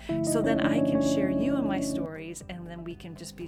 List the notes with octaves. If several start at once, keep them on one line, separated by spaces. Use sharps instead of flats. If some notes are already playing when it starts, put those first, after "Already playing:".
G2 D3 F3 A3 E4 E5
D#4 D#5
C#4 C#5
G2 D3 F3 A3 D4 D5
C#4 C#5
C#4 C#5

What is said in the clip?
So then I can share you in my stories and then we can just be